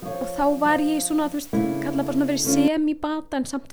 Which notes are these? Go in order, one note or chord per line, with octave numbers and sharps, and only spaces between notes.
F3 C#5
F3
C#3 A3 A#3 D4 E4
D3 C#4 F4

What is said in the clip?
og þá var ég svona, þú veist, ég kalla bara svona verið semi-bata en samt